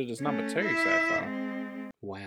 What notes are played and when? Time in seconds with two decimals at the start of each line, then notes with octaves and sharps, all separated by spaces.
0.20 A3 C#4
0.61 E4 E5
1.23 G#3 C4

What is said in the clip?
it as number two so far. wow,